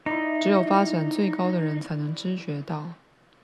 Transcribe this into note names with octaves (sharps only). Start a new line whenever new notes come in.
D#4 E4 D5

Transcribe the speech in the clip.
只有发展最高的人才能知觉到。